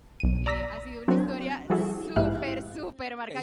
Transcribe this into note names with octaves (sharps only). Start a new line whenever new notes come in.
B1 D#7
D5 A#5 E6 A#6 B6
F#3 A#3 C4 D4
F3 G3 E4 F#4 G#4 A4
A#1 G#2 E4 G4 F5 F#6